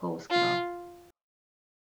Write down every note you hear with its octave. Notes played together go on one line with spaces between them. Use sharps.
F4